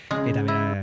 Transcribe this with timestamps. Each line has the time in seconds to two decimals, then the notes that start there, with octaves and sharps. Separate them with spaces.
0.11 C#3 G#3
0.48 E4